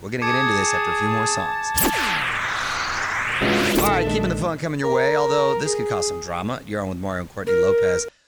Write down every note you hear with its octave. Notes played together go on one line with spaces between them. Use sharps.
G#4 A5 D6 G#6 C#7
G2 C3 G#3 C#4 F4 F#4 B4
A#1 D#3 A4 E5
G#3 D4
A#4
G#4
A#4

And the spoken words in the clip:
We're going to get into this after a few more songs. All right, keeping the fun coming your way, although this could cause some drama. You're on with Mario and Courtney Lopez.